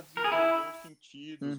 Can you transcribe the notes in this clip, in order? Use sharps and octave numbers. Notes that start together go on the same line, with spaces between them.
A#4
G#4
E4